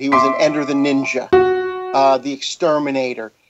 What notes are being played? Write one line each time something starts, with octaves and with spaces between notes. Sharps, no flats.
E5 C6 D6 B6
F#4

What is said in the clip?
He was in Enter the Ninja, uh, The Exterminator.